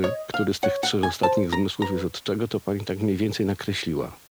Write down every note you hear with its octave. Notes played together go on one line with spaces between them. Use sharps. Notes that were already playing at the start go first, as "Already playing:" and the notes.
C#5 D#5
F5
C#5 F#5
F#5
G#5
C5 A5
A#5
B4 A#5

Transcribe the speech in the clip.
który z tych trzech ostatnich zmysłów jest od czego, to pani tak mniej więcej nakreśliła.